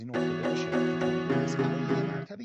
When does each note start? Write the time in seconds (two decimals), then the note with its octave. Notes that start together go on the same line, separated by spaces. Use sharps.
0.14 E3 B3 F#4 C#5
0.43 E3 B3 F#4 C#5
0.72 E3 B3 F#4 C#5
1.01 E3 B3 F#4 C#5
1.30 C#3 E3 B3
1.59 C#3 E3 B3
1.88 C#3 E3 B3